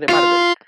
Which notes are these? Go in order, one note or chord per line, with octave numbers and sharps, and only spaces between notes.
F4